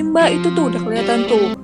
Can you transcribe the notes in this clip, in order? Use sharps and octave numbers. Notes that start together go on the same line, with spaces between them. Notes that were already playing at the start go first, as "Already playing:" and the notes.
F3
G3
A3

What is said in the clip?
mbak. Itu tuh udah kelihatan tuh